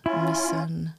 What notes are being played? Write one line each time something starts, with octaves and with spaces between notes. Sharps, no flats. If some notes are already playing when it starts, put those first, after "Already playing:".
C#4 E4 F4